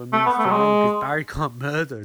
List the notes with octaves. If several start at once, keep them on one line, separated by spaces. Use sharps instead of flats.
A3
B3
A3
F#3
G#3